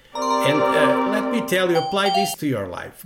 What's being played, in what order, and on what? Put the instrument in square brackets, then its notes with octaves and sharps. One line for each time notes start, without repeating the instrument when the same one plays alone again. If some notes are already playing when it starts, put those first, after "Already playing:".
[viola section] C4 G4 A#4 D5 [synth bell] A#5
[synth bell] C6
A#5
G5
G5
F5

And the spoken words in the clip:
And uh, let me tell you, apply this to your life.